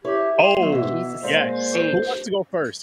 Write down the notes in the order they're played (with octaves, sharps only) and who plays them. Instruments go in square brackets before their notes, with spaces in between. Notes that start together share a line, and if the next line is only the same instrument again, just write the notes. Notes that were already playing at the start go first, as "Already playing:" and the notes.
[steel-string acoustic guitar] E4 C#5 [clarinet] G4
[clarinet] C6
[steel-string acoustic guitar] B2 E3 [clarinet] E5
[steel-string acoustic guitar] A#2 G#3 [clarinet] C5